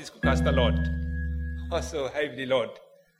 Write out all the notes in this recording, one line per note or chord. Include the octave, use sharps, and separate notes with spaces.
D2 E3 B3 G#6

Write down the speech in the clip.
de skulle kaste lodd. Og så heiv de lodd.